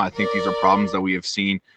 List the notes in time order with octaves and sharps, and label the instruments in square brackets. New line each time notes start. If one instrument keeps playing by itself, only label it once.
[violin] A#4 D5